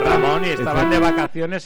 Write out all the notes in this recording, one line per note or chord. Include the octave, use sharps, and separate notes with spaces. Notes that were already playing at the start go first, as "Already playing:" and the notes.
Already playing: G4 A4
F#4
E4